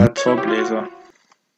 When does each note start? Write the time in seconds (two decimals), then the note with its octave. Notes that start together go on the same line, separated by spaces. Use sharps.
0.17 C#5
0.28 E4
0.38 G4
0.48 F4
0.58 F#4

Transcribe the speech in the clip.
halt Soul Blazer.